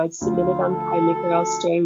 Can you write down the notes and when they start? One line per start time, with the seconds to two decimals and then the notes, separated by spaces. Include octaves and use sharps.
0.21 D2 D3 F3 F4
0.68 A4
1.12 A4